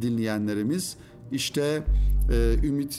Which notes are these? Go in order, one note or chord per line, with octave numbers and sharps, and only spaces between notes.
G1